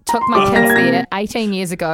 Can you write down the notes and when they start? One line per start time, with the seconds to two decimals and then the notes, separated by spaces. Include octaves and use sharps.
0.09 A#5
0.21 C6
0.35 G3 D6
0.56 A#3 A#6
0.70 G#6
0.76 C3 A#6